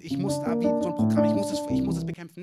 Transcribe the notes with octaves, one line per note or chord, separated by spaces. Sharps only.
C#3
D4
A#3
D4
D4
A2
D4
D4
D4
C2
E3